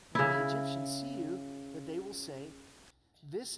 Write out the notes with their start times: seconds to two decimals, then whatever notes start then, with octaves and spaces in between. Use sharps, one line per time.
0.15 C#3 E4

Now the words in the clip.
when the Egyptians see you that they will say, This